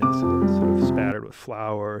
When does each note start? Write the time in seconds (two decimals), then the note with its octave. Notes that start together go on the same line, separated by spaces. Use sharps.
0.02 C3 D6
0.22 F2
0.42 G3
0.62 F2
0.82 C3